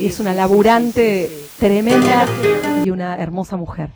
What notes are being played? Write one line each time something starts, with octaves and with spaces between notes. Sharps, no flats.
D#3 G3 B3
F3 F4
A#2
D#2 C4 G#4
D4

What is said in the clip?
y es una sí, laburante sí, sí, sí. tremenda creo. y una hermosa mujer.